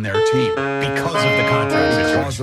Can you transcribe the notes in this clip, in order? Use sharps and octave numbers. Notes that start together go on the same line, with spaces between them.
A4
C#3
C#3 D#5 C6 D#6
A#3 D#4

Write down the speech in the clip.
their team because of the contract because situation.